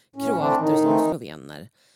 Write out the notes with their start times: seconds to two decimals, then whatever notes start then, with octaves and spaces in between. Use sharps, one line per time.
0.16 A2 C#4
0.37 E3 A3 C4 D4
0.59 A2 D#3 D#4
0.81 E3 A3 C4